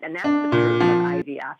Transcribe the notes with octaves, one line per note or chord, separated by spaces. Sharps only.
D4
A#2
F3